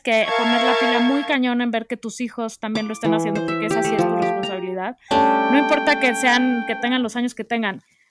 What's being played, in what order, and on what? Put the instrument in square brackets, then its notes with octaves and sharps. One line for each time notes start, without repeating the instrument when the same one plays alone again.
[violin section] A#4 E5 F5 A5 C#6 G#6
[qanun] D6
E3
C5
E5
G4
A3
F3
G4
A#5
[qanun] G3 A3 D4 [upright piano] C#4 A5 [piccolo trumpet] G5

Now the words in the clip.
que poner la pila muy cañón en ver que tus hijos también lo estén haciendo porque esa sí es tu responsabilidad. No importa que sean que tengan los años que tengan,